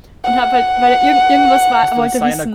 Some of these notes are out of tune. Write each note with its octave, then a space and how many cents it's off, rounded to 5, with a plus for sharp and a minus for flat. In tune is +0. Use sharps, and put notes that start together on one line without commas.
F#5 +5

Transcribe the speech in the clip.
und habe halt, weil er irg irgendwas war, Hast wollte seiner wissen.